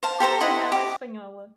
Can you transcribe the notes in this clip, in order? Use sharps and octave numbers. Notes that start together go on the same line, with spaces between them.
C5 F5 A5
G4 A4 C5 A#5
E4 D#5 F#5 C6
G4